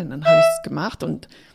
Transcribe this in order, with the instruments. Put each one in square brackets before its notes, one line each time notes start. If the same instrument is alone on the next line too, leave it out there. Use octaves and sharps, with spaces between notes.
[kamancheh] E5